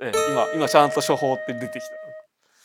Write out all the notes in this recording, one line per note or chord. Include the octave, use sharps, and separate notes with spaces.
A4 D#5 D#6